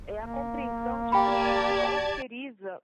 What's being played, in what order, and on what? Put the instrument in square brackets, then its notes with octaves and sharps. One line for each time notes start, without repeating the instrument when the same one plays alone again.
[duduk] A#3
[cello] G4 [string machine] D5 A5 G#6 [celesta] G5 B5